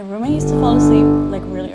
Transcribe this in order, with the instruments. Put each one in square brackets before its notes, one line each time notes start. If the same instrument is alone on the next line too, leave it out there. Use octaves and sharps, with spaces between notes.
[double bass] G1 D3